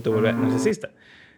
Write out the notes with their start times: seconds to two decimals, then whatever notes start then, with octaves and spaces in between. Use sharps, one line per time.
0.11 A#2
0.37 A2 C3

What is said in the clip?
te vuelves narcisista.